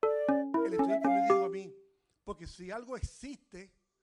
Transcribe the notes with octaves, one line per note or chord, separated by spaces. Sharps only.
A4 D5
C#4
E4 A#4
A4
C#4
E5
E5
C#4 F5
G4